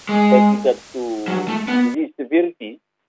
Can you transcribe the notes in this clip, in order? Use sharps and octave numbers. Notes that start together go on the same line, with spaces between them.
G#3
F#3
A3
B3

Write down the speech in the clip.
as regards to disease severity,